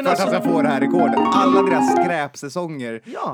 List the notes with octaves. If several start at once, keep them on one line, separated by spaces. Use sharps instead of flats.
G#4 F5
A#3 D#5
C#4 G#4
A#3
C#4 F4
A#3 F5
G5
D#4 G#4 A#5
C#6
C4 D#6
C#6
D#4 G4
A#5
C4 A#5
G#5
F4 G#4 G5
F5